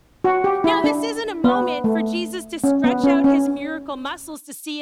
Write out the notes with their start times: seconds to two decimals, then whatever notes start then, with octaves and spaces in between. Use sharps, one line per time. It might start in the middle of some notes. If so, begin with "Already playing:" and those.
0.24 F#4
0.44 G4
0.64 E4
0.84 D4
1.44 B3
1.84 A3
2.64 C#4
2.84 B3
3.04 C#4
3.24 C#4